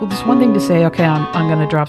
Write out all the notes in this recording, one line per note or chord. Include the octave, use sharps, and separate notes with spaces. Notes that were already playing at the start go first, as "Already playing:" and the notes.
Already playing: C#4 D#4
B2 B3
C#3
B2 B3
A3
G#3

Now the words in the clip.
well, it's one thing to say okay I'm I'm going to drop